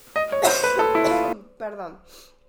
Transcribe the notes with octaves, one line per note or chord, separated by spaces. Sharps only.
D#5
C#5
C5
B4
A4
E4
F4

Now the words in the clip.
Perdón.